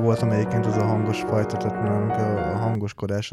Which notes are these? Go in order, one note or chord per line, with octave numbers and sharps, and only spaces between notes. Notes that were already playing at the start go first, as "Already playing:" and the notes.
Already playing: A#2
D5
F#3
B4
F#3
F#4
D#4
F#3 F4
F#3
F#4
A#2 G#4
F#3 F#4
F#4
A#2 G#4
F#3 F#5
F#3 F5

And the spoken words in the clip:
voltam egyébként az a hangos fajta, tehát nálunk a a hangoskodás